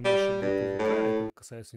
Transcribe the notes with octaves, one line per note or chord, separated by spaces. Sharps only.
G3
G2
A2